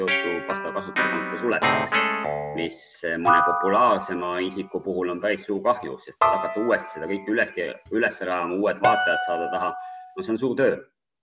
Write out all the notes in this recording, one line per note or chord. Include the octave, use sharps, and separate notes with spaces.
C#4 G4 C#5 F5 G5
G3
F#3 G3 B3 C4 D#4
D2 A2 C3 C4 D#4 G#4
G#3 A3 C#4 G#4 A4
D2
F5 G5 B5 D6 D#6 F#6
E5 A5 C6 D6 D#6
F#5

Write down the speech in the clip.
Youtube vastav kasutajakonto suletakse, mis äh, mõne populaarsema isiku puhul on päris suur kahju, sest hakata uuesti seda kõike üles, üles rajama, uued vaatajad saada taha, no see on suur töö.